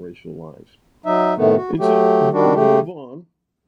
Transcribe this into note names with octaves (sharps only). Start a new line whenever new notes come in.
F#3 D#4 E5
A2 C3 D#3 A3 B3
F#4
F#3 A3 G4
D#3 G3 D4 F#4
C#3 A3 G4